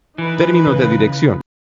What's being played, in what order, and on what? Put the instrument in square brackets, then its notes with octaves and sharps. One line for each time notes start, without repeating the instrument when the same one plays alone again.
[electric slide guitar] E3 [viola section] D#4 B4
[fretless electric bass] C#3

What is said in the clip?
Términos de dirección.